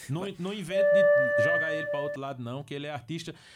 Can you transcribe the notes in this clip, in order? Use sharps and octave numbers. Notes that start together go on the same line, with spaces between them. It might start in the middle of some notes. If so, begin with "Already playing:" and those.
D5